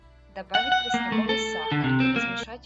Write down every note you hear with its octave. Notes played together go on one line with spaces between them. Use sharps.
F#5
F#5
A#3
A3
A4
D3
C3
C4
A#3